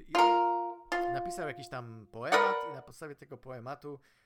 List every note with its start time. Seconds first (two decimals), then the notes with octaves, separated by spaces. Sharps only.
0.15 F4 A#4
0.92 F4
2.32 A#4 B4 D5 F#5